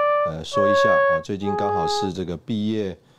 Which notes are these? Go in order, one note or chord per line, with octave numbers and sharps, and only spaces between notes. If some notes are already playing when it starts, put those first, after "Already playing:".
Already playing: D5
C#5
G#4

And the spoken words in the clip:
呃说一下啊，最近刚好是这个毕业